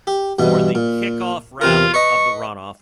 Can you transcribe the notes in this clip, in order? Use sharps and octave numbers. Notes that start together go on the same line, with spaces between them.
G4
G2 B2 E3
A#2
E2 C3 F4 A#4
B4 D#5 C#6